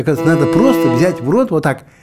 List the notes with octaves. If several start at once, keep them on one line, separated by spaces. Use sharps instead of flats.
E3